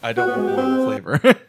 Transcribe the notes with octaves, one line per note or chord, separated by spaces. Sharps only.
F#4
B3
G#3
G4
C4